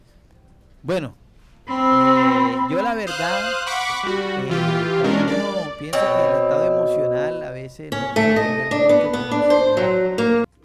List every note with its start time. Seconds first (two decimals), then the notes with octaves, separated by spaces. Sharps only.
1.68 C4 B5
3.07 C5 F5 D#6 F#6
3.66 F#5 B5 C#6 D6 B6
4.03 G3 F#4
4.49 E3 F4 G4
5.04 G#3 C#4 D4 A#4
5.28 D5
5.93 B2 C4 C#5
7.92 C#4
8.16 A3
8.36 D#5
8.71 D4
8.89 B3
9.13 B3
9.31 D4
9.50 C5
9.77 F#3
10.18 A#3